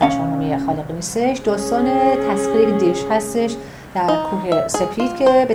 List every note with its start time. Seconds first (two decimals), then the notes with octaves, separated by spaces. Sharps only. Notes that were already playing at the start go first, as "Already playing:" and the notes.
0.02 C#4 F5
1.44 C#4 G#4
4.08 D#4
4.52 E5
4.74 G#4
5.00 F4
5.26 C5